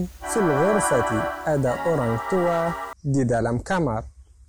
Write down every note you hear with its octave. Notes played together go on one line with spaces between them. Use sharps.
D4 E4 F#4 G5 B5
D#2 G#2 F#3 C#4 A#5 B5
C#4 G4 A#4 E5 A#5 B5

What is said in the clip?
في الغرفة. ada orang دي دالم كامر